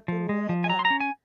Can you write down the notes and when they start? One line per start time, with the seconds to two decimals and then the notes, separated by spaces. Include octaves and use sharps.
0.08 F3
0.29 G#3
0.49 F3
0.64 G#5
0.69 F#3 A#5
0.79 C6
0.85 A#5
0.90 C#4
1.00 G#5